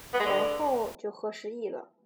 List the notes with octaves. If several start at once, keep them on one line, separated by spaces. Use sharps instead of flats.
B3
G#3
D3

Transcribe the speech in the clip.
然后就喝失忆了。